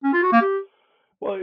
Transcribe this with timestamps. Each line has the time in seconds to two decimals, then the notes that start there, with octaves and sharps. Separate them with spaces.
0.04 C#4
0.13 F4
0.23 F#4
0.32 A#3
0.42 G4